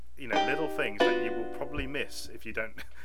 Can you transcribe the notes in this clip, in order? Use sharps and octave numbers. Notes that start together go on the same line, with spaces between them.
D#4 G4
B3 D4 F4 F#4 B4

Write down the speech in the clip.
you know, little things that you will probably miss if you don't